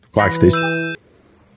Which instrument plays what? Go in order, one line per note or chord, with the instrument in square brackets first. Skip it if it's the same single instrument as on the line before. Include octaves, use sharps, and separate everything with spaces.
[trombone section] E3 [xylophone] B5 F#6 A#6
[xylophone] E6 [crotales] G6 D#7 E7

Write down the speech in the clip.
kaheksateist.